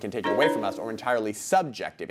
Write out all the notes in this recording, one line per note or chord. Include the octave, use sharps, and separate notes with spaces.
D4 F4 A4 C5 D#5
D4 E4 B4 C#5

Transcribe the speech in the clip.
can take it away from us, or entirely subjective.